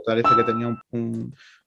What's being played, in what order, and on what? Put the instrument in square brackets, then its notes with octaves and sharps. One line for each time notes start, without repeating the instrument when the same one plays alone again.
[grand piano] E6